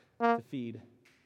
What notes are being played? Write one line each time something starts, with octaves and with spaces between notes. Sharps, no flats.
A#3